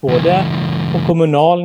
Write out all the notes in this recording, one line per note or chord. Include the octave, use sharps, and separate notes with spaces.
C#2 E3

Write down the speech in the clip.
både på kommunal